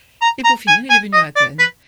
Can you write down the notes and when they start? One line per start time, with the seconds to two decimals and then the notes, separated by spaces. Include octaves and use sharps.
0.22 A#5
0.44 A#5
0.67 G#5
0.90 G#5
1.13 D#5
1.36 D5
1.59 B4